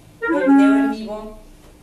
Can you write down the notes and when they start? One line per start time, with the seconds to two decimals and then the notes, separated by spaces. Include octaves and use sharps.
0.22 A#4
0.28 E4
0.34 D4
0.40 C5
0.46 C#4